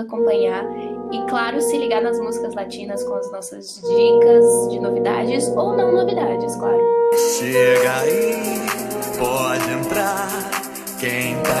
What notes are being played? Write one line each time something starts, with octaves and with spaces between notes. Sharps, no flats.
B1 B2 A#3 A#4
G#4
G4
A#4
B4
B1 B2 G3 A#3 A#4
A#4
B4
B4
A#4
A#4
B1 B2 G#3 B4
A#4
G4
G#4
E4
G4
E2 D#3 G3 A#3 D#4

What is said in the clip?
acompanhar. E, claro, se ligar nas músicas latinas com as nossas dicas de novidades ou não novidades, claro. Chega aí, pode entrar. Quem tá